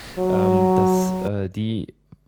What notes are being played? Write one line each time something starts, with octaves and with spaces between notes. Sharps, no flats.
F#3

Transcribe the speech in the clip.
ähm, dass äh, die